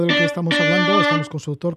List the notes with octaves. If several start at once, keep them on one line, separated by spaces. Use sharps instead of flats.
D4
D4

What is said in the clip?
del que estamos hablando, estamos con su autor,